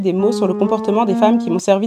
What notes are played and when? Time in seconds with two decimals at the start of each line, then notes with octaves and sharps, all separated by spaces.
0.19 G#3
0.64 A3
1.06 A#3